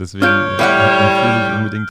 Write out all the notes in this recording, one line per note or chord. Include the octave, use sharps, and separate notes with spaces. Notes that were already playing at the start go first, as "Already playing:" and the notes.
D4 F4 C#5 F6 G6 D7
A2 G3 E5 F#5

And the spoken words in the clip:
deswegen äh, empfehle ich unbedingt